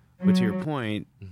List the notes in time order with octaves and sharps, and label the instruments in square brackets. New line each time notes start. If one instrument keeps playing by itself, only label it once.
[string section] F#3